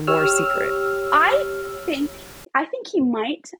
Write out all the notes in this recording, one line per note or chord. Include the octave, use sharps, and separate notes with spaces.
G4 C#5 E6 F6